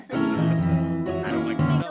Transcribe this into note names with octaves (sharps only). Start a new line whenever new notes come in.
A3 C#4 D#4 E4 A4 A#4
A#2 E3 D#5
F2 E3
F#4 C#5 D#5 E5
A#3 C#4 E4
D3 D#3 A#3 C#4